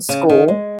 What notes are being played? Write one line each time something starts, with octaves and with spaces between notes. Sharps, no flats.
C#3
D#3
G#3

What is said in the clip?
school.